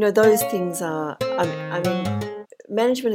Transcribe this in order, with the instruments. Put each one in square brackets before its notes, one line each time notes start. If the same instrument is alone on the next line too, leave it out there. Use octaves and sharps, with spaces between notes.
[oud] A#3
C#4
C4
D#3
F#3
G#2
G#3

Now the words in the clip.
know, those things are. I mean, management